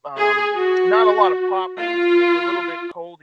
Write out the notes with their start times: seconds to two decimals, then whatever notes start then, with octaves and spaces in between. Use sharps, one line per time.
0.18 G#4
0.55 F#4
1.77 F4